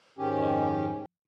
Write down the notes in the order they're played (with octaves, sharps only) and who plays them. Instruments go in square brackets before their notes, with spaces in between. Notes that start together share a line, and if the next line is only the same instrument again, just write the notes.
[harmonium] G#2 D#3 C#4 G4